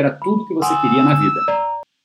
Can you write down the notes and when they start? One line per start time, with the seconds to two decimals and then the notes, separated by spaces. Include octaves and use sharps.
0.22 B5
0.62 F#5 G#5 C6 D#6 E6
1.48 D5 A#5